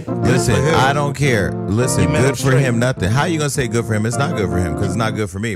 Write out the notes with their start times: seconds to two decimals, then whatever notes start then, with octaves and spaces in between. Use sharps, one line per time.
0.07 A#2 F3 C4 E4
0.23 D4 F4
0.37 F4 A4
0.51 A4 C5
0.65 A#2 F3
1.23 A2 F3
1.81 C3 E3 A#4 D5
2.39 C3 E3
2.97 A2 E3
3.55 A#2 F3
4.12 A2 F3 D5 F5
4.32 C5 E5
4.51 D4 F4
4.70 C3 E3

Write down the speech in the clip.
Good for listen, him. I don't care. Listen, good him for straight. him, nothing. How are you gonna say good for him? It's not good for him because it's not good for me.